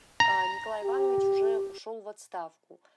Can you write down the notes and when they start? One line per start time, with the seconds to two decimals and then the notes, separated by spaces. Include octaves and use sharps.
0.20 A#5
0.84 G4